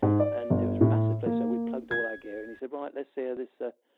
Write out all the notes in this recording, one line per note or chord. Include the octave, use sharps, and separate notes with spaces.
G#2
D5
G1
A2
A#3
G#6